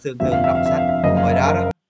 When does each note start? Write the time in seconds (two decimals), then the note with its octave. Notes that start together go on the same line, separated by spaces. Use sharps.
0.20 G1 F2 C3 F3 E5
0.32 F5
0.44 E5
0.55 F5
0.66 E5
0.77 F5
0.89 E5
1.03 F#1 F#2 C#3 F#3 D#5
1.17 F5
1.32 E5
1.45 A#4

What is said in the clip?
thường thường đọc sách. Hồi đó đó